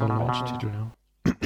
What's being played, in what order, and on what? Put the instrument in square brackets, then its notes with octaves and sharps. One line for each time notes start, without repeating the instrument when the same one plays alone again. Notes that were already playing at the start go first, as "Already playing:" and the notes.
[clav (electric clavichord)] C#3
B2
E2
B2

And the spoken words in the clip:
war Launch-Titel, ja.